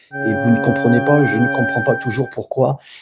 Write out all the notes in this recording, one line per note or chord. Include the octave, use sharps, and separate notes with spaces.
C#3 G5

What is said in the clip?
et vous ne comprenez pas, je ne comprends pas toujours pourquoi